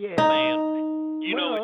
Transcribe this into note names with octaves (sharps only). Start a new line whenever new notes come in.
D#4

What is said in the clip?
yeah. Man, you well, know